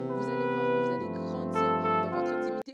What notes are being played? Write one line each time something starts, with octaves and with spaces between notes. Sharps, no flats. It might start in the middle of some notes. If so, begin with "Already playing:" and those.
Already playing: C3 E3 B3
B4
G2 F3 A3 C4
A4
A4
D3 A3 C4 F4